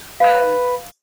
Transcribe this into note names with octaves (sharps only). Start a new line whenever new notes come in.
B4 F5